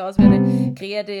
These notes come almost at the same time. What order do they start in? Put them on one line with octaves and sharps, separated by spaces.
G#3 B3 G3 C3